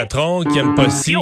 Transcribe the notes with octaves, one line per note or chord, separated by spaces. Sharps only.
D3
D3
C#3